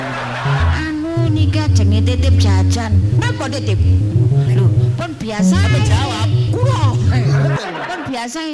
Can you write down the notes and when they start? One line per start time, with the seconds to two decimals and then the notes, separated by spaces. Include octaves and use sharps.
0.45 C#3
0.60 E2
1.17 B2
1.27 G#2
1.37 F#2
1.53 G#2
1.68 F#2
2.18 E2
2.29 F#2
2.91 F#2
3.02 G#2
3.12 B2
3.23 G#2
3.78 E2
3.84 F#2
4.00 G#2
4.15 B2
4.31 C#3
4.46 B2
4.66 G#2
4.76 B2
5.39 F#3
5.55 F#2
5.69 B2
5.79 G#2
5.87 F#2
5.96 G#2
6.32 B2
6.47 G#2
6.62 B2
6.72 G#2
6.82 G#2
6.93 B2
7.03 F#2
7.14 B2
7.24 C#3